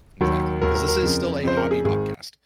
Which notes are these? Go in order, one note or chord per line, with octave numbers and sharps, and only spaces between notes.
D#2 D#3 F#3
D#2 D#3 F#3 A#4
A#4
A#4
F2 C#3 F3
F2 C#3 F3 C5
A#4
G#4
G#1 G#2 D#3 G#4